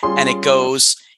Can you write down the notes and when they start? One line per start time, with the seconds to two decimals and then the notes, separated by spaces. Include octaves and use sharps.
0.03 G3 C#4 F4 G#4 C6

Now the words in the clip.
and it goes